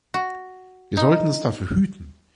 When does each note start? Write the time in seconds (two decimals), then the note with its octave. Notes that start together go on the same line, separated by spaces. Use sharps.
0.14 F#4
0.97 D#4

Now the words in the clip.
Wir sollten uns dafür hüten,